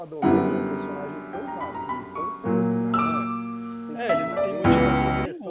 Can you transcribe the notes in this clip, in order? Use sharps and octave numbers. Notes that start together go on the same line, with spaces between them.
F#2 D3 G3 B3 E4 F#5
G5
A#5
B5
A#5
B5
C#6
A#2 F#3 A#3
E6
D6
E5
D5
C#2 C#3 E3 B3